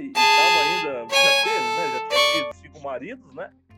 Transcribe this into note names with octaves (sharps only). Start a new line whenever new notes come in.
G#4 A5
C#5 G#5
A4
D5 C#6